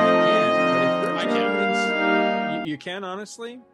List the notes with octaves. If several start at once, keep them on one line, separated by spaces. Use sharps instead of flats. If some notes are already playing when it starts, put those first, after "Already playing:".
Already playing: F3 A3 C4 D#4 D#5
D3 F3 C4 D#4
G3 A#3 D4 F5
G3 A#3 D#4